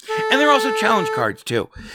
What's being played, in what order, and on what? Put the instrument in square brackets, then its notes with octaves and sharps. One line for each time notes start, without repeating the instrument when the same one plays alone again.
[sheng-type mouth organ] A4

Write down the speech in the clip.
And there are also challenge cards too.